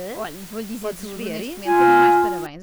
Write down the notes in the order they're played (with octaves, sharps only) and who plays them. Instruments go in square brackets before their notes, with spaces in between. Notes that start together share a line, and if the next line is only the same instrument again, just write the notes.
[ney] F4 [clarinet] G#5